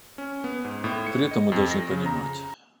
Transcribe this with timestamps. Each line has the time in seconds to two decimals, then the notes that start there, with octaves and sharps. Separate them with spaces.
0.18 C#4
0.44 B3
0.65 G#2
0.84 A2
1.06 C#7
1.31 D#5
1.52 F2
1.71 A#6
1.91 C#3
2.06 A#5